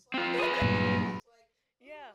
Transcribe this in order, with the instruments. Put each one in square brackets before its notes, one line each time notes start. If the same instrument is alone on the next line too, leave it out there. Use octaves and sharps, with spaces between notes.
[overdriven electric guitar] C4 F4
G#4 B4
[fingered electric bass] G2 A#2 F#3